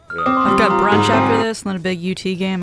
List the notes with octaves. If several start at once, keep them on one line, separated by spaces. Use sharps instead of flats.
F6
D#6
C4 D6
C6
G3 C6
C6
F4 A#5
G#2
C4 G#5